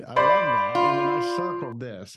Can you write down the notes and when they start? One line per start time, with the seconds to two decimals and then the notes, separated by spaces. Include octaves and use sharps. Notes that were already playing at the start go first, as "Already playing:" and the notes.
0.16 C5 D5 B5
0.75 F4